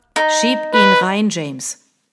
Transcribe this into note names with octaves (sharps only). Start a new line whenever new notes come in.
D#4
B4